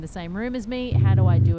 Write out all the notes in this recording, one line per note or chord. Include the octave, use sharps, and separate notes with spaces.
G2 B2